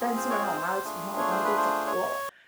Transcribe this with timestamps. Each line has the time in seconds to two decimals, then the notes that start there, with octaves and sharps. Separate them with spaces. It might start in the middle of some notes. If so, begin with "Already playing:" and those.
Already playing: C4 F4 G#4
0.17 C5
0.30 C#5
0.43 C5
0.84 A3 D4 F4 G#4
1.18 C#5
1.31 C5
1.44 B4
1.58 C5
1.86 C#5